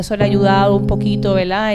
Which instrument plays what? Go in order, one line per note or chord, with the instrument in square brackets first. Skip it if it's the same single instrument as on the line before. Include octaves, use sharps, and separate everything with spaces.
[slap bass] C3 G#3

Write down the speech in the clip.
eso le ha ayudado un poquito, ¿verdad?